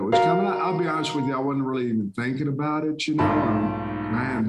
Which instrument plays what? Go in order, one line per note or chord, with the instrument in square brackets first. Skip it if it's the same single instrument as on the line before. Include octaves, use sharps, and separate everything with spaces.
[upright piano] F#4 A#4 F5
B1 G#2 A3 F4 A5 B5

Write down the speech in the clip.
was coming. I, will be honest with you, I wasn't really even thinking about it. You know, um, I hadn't